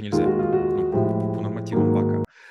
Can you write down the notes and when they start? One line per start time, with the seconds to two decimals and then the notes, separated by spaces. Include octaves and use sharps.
0.12 D#2 D#3 G#3 F4
0.26 F#4
0.39 F4
0.53 F#4
0.92 A2 F3 G#3 G4
1.72 G#2 D#3 F#3 A#3